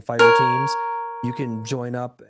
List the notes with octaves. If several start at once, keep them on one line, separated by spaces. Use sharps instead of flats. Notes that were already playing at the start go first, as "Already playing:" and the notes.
A#4 C#5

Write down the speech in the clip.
fire teams, you can join up